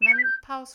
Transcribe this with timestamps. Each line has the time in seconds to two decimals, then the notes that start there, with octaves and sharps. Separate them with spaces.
0.02 E7
0.08 C#7
0.13 G6
0.18 B6
0.24 G6